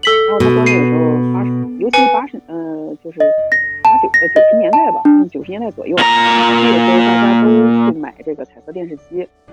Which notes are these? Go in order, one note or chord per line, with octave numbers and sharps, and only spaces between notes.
A4 B6 F#7
B2
C7 D#7
B4 G#5 C#7
D#5
A#6
A5
A#6
D#5
A5
D4
A#2 A#5